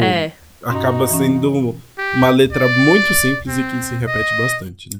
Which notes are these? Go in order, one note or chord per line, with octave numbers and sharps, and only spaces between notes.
G2 C#4 D#4 F#4 C6
E3 C#4
G4
D5
C4
D#5